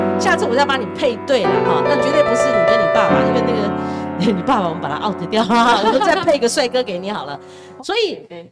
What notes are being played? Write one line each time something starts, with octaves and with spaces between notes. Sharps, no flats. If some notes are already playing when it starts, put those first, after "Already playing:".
Already playing: G2 F#3 B3 E4
C3 F#3 B3 G4
A4
B4
D5
D5
D5
E5
D5
E5
D5
E5
D5
F#2 D3 A3 C4 C5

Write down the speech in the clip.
下次我再帮你配对了哈，那绝对不是你跟你爸爸，因为那个 你爸爸我们把他 out 掉啊， 我们再配个帅哥给你好了。所以